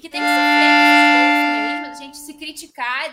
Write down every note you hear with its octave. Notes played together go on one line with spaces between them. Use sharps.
D4 F5